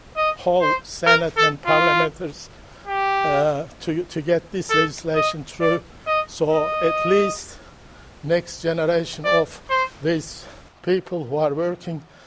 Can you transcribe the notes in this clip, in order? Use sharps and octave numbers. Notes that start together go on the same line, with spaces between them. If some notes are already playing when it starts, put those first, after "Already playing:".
D#5
C5
A#4
A4
F4
G4
A4
D#5
D5
D#5
D#5
D5
C5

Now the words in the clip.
whole Senate and parliamentarians uh, to, to get this legislation through. So at least next generation of these people who are working